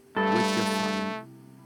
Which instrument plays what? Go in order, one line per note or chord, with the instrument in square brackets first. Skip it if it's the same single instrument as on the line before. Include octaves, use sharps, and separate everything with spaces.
[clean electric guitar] G2 [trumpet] A3 [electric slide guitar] A4